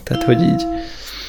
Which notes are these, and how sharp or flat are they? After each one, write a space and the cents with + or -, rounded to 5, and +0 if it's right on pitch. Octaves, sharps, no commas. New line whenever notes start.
E4 +0 F5 -20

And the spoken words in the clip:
Tehát, hogy így,